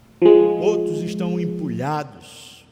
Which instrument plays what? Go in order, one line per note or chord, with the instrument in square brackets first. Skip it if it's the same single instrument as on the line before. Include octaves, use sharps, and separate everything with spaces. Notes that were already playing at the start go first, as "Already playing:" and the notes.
[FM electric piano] F3 G#3